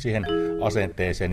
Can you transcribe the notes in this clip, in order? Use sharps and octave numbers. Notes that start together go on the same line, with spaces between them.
F3 E4 G#4